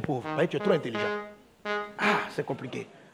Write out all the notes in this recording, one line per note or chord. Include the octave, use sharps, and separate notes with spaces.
D#3
G#3
G#3
G#3
G#3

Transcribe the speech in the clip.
pauvre. Parce que tu es trop intelligent. Ah, c'est compliqué.